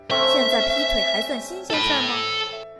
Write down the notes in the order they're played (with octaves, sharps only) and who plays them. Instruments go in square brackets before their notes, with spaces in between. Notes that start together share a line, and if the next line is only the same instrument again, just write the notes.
[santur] A3 C4 C#4 [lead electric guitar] E5
[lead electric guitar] A4 B5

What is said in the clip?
现在劈腿还算新鲜事儿吗？”